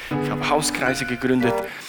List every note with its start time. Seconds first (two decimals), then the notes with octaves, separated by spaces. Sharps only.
0.11 D3 B3 G#4
0.86 F4 F#6 D7
1.40 G3 A#3 B6